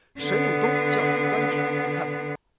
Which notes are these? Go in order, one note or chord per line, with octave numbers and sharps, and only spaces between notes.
D3 B3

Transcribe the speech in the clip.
沈永东教授的观点和看法：